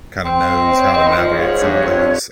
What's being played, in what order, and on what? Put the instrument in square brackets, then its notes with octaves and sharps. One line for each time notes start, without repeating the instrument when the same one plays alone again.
[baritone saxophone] C4 [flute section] G5
[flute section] F5
D#5
C5
C#5
F5
[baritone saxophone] C4 [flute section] D#5
[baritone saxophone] D#3
F3
[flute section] D#5
C#5
[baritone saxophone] G#2
G2
F2